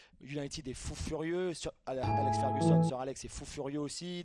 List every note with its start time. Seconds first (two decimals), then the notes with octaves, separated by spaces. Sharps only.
2.03 G#2 A3 E4 G#4 G#5
2.61 E3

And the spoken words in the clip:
United est fou furieux. Alex Ferguson, Sir Alex est fou furieux aussi.